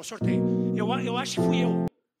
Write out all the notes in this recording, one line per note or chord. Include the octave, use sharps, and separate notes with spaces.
B2 F#3 A#3 D#4
C3 F3 A3 C4